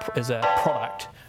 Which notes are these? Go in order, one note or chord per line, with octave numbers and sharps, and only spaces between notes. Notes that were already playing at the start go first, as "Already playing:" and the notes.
Already playing: A3
G3 B4 D5 F5 A5 C6